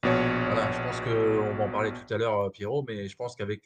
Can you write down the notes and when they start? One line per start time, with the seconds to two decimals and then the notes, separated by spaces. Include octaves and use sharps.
0.03 A#1 B2 C#5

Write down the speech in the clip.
voilà. Je pense que on va en parler tout à l'heure, Pierrot, mais je pense qu'avec